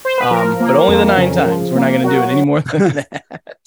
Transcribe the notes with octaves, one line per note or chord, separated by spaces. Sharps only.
C5
B4
F3 A#4
A#3
F2
C#3
F3
A#3
F#3 F#4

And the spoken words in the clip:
Um, but only the nine times. We're not going to do it any more than that.